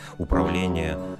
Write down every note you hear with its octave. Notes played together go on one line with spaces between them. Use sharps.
F#2 F#3 C#4